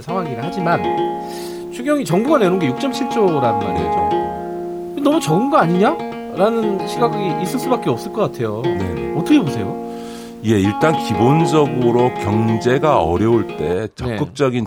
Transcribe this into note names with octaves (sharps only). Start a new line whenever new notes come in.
A#3
A#3
C#4
A#3
G#3
F3
F3
G#3
A#3
C#4
A#3
A#3
C#4
A#3
C#4
A#3
G#3
G#3
F3
C#4
A#3
G#3
A#3
A#3
A#3
G#3
F3
G#3
D#3
G#3
A#3
G#3
F3
F3
A#3
G#3
C#4
A#3
C#4
A#3
A#3 C#4
G#3
F3
D#3
F3
G#3
G#3
F3
F3
A#3
F3
G#3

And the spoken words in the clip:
상황이긴 하지만 추경이 정부가 내놓은 게 6.7조란 말이죠. 네, 네. 너무 적은 거 아니냐? 라는 시각이 있을 수밖에 없을 것 같아요. 네네. 어떻게 보세요? 예, 일단 기본적으로 경제가 어려울 때 적극적인 네.